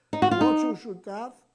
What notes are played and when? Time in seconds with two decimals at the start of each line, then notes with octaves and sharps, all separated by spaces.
0.13 D#4
0.22 F#4
0.31 F4
0.41 D#4